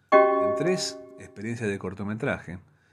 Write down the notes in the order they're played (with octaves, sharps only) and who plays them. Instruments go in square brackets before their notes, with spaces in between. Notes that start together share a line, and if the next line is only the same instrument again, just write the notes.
[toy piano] C#4 F#4 G4 D#5 G5 C#6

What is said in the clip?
en tres experiencias de cortometraje,